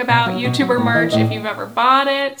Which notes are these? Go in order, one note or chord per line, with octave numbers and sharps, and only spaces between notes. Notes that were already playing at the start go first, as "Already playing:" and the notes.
B2
F#3
B2
F#3
A2 C#5
D5
E3 D#5
D5
A2 D#5
D5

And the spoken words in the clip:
about YouTuber merch if you've ever bought it.